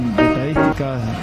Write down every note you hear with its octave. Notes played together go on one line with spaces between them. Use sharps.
D#4
D#3 C#4